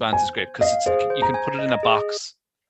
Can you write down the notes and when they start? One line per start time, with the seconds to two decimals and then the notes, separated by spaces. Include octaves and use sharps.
0.13 C5 G#5
0.38 G#5
0.61 D#5 F5
0.86 G#4 C5
1.10 C5
1.22 A#5
1.34 G#5
1.59 D#5
1.83 G#4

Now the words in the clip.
bands is great because it's you can put it in a box